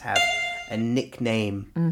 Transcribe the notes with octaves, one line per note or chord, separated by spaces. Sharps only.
F5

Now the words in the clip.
have a nickname